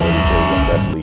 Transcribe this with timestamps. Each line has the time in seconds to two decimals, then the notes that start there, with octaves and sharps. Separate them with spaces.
0.01 E2 F3 A#4 E5
0.51 C#4
0.72 G#2 D#3 G3